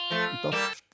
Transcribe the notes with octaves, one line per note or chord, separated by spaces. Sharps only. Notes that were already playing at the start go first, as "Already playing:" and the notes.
Already playing: F4
F3 A3
G3 A#3 A4